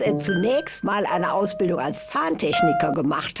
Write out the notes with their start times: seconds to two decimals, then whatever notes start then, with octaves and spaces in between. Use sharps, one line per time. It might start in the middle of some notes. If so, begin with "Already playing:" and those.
0.06 D3
0.29 G6
1.10 D#5
2.53 F5